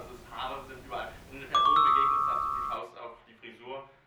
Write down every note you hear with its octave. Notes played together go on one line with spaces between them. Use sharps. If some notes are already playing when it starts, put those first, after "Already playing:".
D6
C#6
E6
D#6